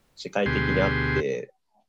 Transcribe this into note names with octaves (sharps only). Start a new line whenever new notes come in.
D2 B2 G4 G#4 C6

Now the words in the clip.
世界的にあって、